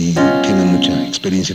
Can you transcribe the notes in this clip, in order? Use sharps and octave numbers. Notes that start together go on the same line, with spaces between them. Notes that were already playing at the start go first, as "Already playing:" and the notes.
G3 B3 C#4 F4 D#5 F5